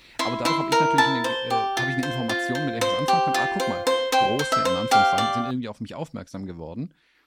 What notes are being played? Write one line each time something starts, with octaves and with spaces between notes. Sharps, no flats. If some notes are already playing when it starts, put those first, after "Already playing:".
E4 C6
E4 C6
A#4 A#5
E4 A5
C5
G4
F4
C5
F4
C5
C5
G4
F4
C5
C5
C5 G5
C5
E5
C5
G4 F5
D5